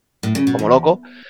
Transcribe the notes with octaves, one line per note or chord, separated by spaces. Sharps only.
A2
C#3
B2
E2